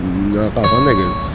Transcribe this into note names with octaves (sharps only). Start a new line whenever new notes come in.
C#5